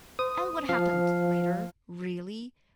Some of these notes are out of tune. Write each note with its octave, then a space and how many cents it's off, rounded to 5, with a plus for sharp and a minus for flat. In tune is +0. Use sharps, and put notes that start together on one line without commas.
C5 -35 D#6 +0
F3 +0 F5 +0